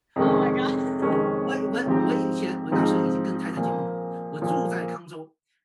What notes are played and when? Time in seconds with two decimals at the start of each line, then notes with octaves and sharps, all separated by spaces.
0.16 F2 C3 D#3 G#3 C#4
1.02 F2 C3 D#3 G#3 C#4
1.86 G#2 F3 C4 D#4 G4
2.71 G#2 F3 C4 D#4 G4
3.56 A#2 F3 A#3
4.41 A#2 F3 A#3